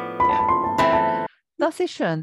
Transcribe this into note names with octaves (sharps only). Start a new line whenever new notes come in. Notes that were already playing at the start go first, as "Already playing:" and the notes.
Already playing: A2 F3 B3 D4
B5
A5
B5
C6
A5
E3 A3 C4 B5
A5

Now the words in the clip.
Ja. Das ist schön.